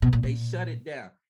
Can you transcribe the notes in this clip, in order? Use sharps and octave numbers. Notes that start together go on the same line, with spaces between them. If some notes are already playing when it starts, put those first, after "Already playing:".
B2
A#2
A#2